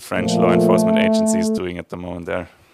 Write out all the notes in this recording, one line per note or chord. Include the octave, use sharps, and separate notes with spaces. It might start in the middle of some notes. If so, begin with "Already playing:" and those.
A#2 F3 A3